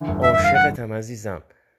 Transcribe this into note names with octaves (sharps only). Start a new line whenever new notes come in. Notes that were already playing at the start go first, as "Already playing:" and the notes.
Already playing: D3 E3
G1
G1 E5
E5
G1
F5
F#5